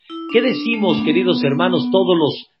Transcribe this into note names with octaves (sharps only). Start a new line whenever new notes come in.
E4
D4
D4
A3
D4
B3
B3
B3
B3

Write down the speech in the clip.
¿Qué decimos, queridos hermanos, todos los